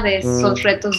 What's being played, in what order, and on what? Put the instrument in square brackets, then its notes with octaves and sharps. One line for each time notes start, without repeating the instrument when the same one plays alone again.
[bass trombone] B2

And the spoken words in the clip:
de esos retos